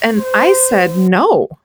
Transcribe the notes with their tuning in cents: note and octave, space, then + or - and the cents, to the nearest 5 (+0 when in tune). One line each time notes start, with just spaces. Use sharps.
C5 -20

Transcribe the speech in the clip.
And I said, No.